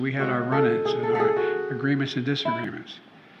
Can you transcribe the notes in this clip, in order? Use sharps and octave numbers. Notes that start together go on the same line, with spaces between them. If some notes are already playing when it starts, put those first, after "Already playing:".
C#3 G#3 F#4
A4
G#4
A4
G#4 A4
F#4
E4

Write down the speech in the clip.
we had our run ins and our agreements and disagreements.